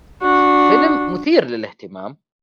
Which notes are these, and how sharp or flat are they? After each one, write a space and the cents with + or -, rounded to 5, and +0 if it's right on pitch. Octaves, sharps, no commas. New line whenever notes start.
D4 +0 F#4 -15